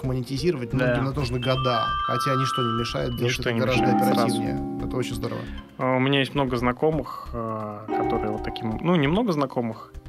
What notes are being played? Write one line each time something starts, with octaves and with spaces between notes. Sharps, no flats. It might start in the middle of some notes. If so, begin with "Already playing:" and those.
E7
G7
D6
G6
E6
D#6
F#7
G#3 C#4 D#4 F4 G5
D#4 F#4 G4 F#5